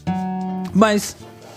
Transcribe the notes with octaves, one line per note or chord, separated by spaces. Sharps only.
F#3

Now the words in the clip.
Mas,